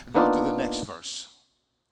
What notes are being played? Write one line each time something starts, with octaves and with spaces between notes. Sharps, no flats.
A#3 B3 D4 D#4 F4